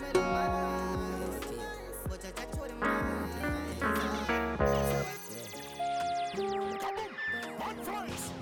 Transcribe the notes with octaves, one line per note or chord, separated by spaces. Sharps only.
F#3 C#4 F4 F#4 D#5 A#5
G#3 A#3 C#4 D#4
D4 G5
G#3 A3 C#4
A#3 E4 A#4 C#5 F#5 A5
C#2 G#3
F5
G4
A6